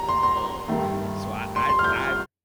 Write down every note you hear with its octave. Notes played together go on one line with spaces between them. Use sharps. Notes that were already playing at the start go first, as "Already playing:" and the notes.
Already playing: D#2 A#5
C6
C6
G2 D#3 A3
C6
C6
F6
G6